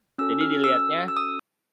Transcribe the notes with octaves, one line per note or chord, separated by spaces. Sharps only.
C#4 F#4 A4 E6
F6
E6
E6
D#6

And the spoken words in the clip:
Jadi dilihatnya